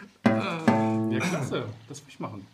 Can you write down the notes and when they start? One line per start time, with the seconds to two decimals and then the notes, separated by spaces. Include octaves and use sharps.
0.26 A2
0.68 A2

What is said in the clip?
Ja, klasse. Das will ich machen.